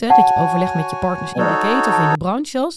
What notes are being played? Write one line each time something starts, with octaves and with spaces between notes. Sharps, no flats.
F#4 C#5 F#5 G#5 A5
D#4 F#4 A4 C#5
A5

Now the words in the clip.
Hè, dat je overlegt met je partners in de keten of in de branche zelfs.